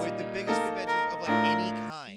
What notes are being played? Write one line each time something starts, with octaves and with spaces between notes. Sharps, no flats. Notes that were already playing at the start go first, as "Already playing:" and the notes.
Already playing: A#2 G3 A#3 D#4
A#3 D#4 A4 A#4 D#5
A#4
A2 A3 D4 F4 A#4